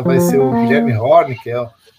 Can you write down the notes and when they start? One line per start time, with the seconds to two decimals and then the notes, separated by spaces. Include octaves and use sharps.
0.05 F3
0.17 F3
0.29 B3
0.40 C4
0.52 A#3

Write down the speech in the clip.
Vai ser o Guilherme Horn, que é